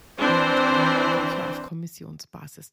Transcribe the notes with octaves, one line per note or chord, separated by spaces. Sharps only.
E3 C4 D4 C5